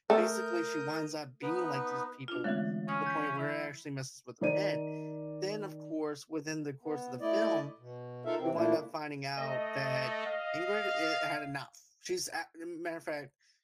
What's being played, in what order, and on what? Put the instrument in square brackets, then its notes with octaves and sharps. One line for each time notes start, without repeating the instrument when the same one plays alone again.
[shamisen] A3 [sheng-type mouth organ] A#4 D#6 G6
[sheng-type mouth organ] B3 D#4 B4
[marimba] D4 F4
[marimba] D3 E3 F#4 [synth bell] G#3 A3 C#5
[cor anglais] C#4 [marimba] D#6 F6
[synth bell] G6 B6
[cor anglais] E4
[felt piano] D#3 D5 D#7
[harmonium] B3
A3 E4 D5 D#5
B2
D#4 F4 A4 A#4 E5 F5
C3 E3 C4
A#2 A3 A#3 D4 E4
[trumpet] A3 [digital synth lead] D#5
[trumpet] F5